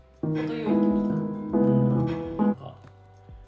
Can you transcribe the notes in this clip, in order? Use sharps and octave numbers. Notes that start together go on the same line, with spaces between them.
D#3
G#3 B3 E4
D#3
G#3 B3 E4
E3
G#3 B3